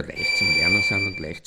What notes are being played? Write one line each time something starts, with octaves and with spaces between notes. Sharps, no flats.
D7